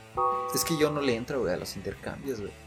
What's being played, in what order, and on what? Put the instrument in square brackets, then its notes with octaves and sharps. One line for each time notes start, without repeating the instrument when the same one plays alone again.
[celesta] F#4 B4 G5 A#5 C#6 D#6